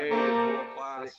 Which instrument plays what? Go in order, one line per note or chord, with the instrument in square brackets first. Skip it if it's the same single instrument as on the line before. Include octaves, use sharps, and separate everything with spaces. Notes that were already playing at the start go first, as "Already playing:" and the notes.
[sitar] G3 A3 C4 [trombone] A#3 [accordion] A#5 D6